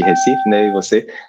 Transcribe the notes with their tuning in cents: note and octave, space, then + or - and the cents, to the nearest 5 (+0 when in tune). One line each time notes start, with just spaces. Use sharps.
G5 -20